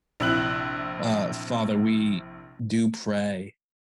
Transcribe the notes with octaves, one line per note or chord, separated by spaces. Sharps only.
A#1 C3 E4 E6 F#6 F#7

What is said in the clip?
Uh, Father, we do pray